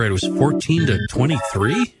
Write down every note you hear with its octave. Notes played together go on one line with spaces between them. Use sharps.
F#3 D4 E4
G2 A#2 G#3 G6 A6
G#3 D4 D#4 F4 A4
C#5 E5 G#5 A#5 E6 A6
G#4 G#5 E6 G6 A6